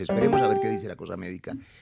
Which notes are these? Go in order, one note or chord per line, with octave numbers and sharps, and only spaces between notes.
G3
A#3
G4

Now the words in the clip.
Esperemos a ver qué dice la cosa médica,